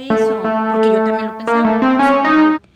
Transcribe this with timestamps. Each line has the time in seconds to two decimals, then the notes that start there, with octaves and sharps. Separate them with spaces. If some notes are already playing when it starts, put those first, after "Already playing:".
0.10 A3
0.44 A3
1.47 A#3
1.65 A3
1.82 C4
1.99 C#4
2.24 D#4